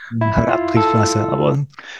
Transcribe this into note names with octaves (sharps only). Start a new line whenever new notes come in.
E4
F4
A4